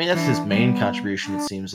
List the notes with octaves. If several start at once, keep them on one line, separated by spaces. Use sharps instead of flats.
E3 D4
G3 B3
D4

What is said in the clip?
mean that's his main contribution. It seems